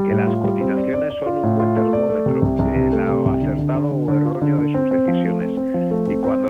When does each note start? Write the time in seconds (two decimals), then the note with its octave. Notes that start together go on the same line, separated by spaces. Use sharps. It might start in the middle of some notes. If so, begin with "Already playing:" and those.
Already playing: G3
0.10 A2
0.27 F4
0.44 G3
0.61 C4
0.77 D5
0.93 D5
1.10 D5
1.26 F4
1.43 A2
1.59 F4
1.76 A3
1.93 D5
2.09 A3
2.26 C3
2.42 C2
2.59 C2
2.76 C3
2.93 A3
3.09 C3
3.26 C2
3.42 D3
3.59 D3
3.75 D3
3.91 D3
4.08 D3
4.25 F4
4.42 D3
4.58 D3
4.74 C4
4.91 C4
5.08 F3
5.25 A3
5.41 C4
5.57 C4
5.74 F3
5.91 A3
6.07 C4
6.24 C4